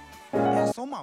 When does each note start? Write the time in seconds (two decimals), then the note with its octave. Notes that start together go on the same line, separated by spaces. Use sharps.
0.33 A#2 G#3 C#4 D#5
0.45 F#5
0.57 D#5